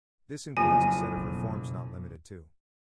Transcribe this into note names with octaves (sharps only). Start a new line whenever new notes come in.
F#1 F2 F4 A4 G#5
B2